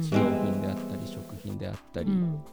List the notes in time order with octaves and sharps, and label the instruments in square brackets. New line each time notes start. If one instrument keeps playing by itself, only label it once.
[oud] E3 G#3 C4 [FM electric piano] G3 B3